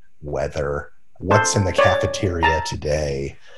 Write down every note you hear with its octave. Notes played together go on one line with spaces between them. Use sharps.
A4 C5
C#5 D5
A5 A#5